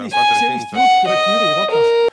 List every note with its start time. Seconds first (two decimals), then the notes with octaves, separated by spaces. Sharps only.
0.13 G#5
0.76 F#5
1.07 D#5
1.71 A#4